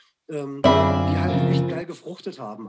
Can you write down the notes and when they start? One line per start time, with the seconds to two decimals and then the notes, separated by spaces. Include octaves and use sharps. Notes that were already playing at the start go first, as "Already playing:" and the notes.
0.64 F#2 D3 C4 F4 G#4 D5 E5 B5
1.29 C#3 F3 A#3